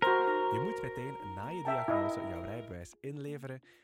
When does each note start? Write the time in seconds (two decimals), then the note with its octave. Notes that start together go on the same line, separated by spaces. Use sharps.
0.02 F#4 A#4 C5
1.65 E5 G5 A5
1.88 E4 D#5